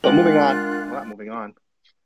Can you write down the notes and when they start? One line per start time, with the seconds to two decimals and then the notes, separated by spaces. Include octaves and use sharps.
0.04 G#3 D4 F4 A#4 F#5 G5 F#6